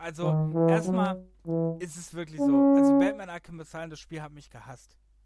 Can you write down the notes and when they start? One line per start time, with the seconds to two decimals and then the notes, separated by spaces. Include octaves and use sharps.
0.22 D#3
0.53 E3
0.84 F#3
1.47 E3
2.39 C#4